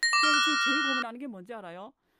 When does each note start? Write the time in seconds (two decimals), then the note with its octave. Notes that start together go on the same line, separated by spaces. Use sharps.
0.03 A#6
0.13 D6
0.23 F6
0.34 F#6